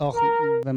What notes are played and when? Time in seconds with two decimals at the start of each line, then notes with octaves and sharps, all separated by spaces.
0.14 A#4